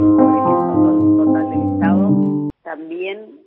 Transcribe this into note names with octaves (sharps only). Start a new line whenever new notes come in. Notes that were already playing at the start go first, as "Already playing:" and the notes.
Already playing: G#2
C4
F3
G#2
G#2
C4
G2
G3
D3